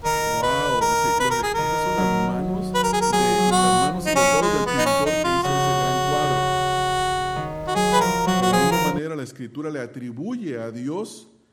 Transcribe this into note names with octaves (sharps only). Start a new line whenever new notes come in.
D#3 A#4
B4
A#4
B4
A#4
G#4
D#3 A#4
F#3
B4
A#4
G#4
A#4
F#3 G#4
F#3
F#4
F3
D#4
C#4
G#3
B3
D#4
C#4
D#4
F4
C#3 F#4
C#3
D#3
F#4
F#3 G#4
B4
F3 A#4
F#3 F#4
F#4
F3 G#4
A#4